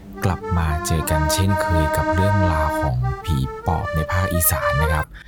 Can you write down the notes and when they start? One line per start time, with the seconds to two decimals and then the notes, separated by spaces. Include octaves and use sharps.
0.15 G4
0.41 A4
0.67 F4
1.01 D4
1.07 D#4
1.46 D#4
3.03 G4
3.22 A4
3.42 A4
3.62 A#4
3.82 D5
4.08 D5
4.34 D#5
4.60 D5
4.79 A#4
4.87 C5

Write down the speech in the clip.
กลับมาเจอกันเช่นเคยกับเรื่องราวของผีปอบในภาคอีสานนะครับ